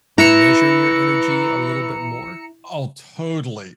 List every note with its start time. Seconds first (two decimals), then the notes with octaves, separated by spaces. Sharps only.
0.18 E3 E4 A#5 E6 C#7